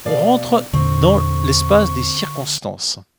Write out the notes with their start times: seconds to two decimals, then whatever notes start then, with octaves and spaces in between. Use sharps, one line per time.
0.06 B2 D5 F5
0.74 E2 A#2 D3 C4 D4 C#6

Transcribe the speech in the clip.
On rentre dans l'espace des circonstances.